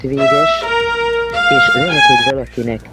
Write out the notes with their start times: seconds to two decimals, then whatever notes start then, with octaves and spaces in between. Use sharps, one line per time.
0.18 E5
0.66 A#4
1.34 F5
1.93 G#5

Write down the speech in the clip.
véges, és lehet, hogy valakinek